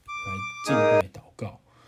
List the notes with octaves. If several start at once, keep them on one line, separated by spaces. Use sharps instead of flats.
D6
D6
A#3 D#4 G#4 D#6